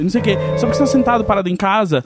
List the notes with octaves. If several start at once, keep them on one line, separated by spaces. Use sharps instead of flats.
F#2 D#3 F#3 A3 C#4 B4
C5
C5
C#5
D5